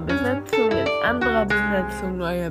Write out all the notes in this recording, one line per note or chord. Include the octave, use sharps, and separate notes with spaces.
C#4
A4
E4
D5
F#4
G#3